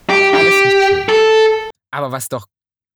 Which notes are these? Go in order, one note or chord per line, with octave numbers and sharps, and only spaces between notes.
G4
G4
A4